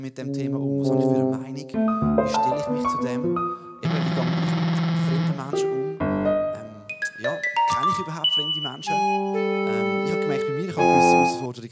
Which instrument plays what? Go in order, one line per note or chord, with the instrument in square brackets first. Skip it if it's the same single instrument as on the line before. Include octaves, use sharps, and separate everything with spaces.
[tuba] C#3
[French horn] C3
[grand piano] A3
D#6
D2
C5
A5
D5
B3
C#6
B3
F3
D#6
[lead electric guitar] E3 F#3
[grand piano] G4
G1
D#5
[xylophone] D#7
G#6
D5
B6
A#5
D6
D6
[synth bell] F#7
[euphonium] G3 [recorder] G#5
[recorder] A4
[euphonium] F2 [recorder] G#5